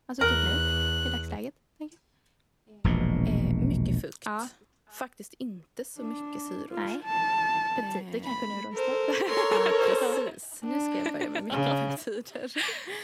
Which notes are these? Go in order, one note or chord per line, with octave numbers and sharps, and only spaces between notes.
E2 A#4 F#6
E1 A#1 B2
D4
F4
A5
B5
A4 A#4 C5
A4 A#4 C#5 C6
C5
D4
C#3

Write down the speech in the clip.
Alltså typ nu, i dagsläget? tänker. Eh, mycket fukt. Ja. Faktiskt inte så mycket syror. Nej. Peptider Eh, kanske nu då istället. Ja, precis. Nu ska jag börja med mycket peptider.